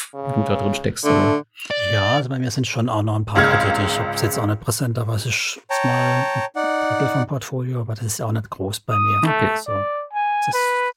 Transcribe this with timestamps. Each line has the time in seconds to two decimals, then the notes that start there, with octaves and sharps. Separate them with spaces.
0.14 C#3
1.05 D3 A3
1.71 D5
3.35 G#1 C#2 G#3 F6 G#6
5.70 C#5 G5 A5 A#5
6.56 D#4 D5 F#5
8.90 D#6
9.25 A3
9.66 D5
10.13 G#5
10.53 B4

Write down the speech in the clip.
du da drin steckst, aber. Ja, also bei mir sind schon auch noch ein paar Kredite. Ich habe es jetzt auch nicht präsent, aber es ist jetzt mal Drittel vom Portfolio, aber das ist auch nicht groß bei mir. Okay. Also das